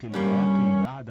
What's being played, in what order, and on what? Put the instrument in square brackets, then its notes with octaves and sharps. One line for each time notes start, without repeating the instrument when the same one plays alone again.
[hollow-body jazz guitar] G2 G3 A#3 [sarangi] C#4